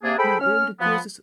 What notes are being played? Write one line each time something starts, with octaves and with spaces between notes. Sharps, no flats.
C3 A#3 D4 G#4
G#4 A4 C5 G5 B5
C#4 F6
F3 B3